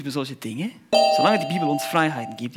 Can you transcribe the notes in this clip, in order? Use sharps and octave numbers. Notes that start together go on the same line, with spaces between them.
D#5 E5 G5 F7